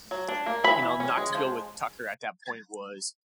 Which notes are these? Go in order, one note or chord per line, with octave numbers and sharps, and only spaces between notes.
F#3
D4
A#3
E3 B5
E3
C#4
G#3
F3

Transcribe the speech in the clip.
you know, not to go with Tucker at that point was,